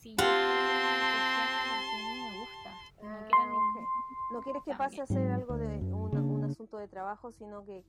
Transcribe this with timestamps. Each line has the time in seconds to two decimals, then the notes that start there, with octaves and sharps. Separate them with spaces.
0.18 C4 F4 G4 F#5 A5 C6
3.33 C6
5.10 G#2 F#3 C4
5.50 D2
5.81 F#2
6.12 C#3 A#3 D4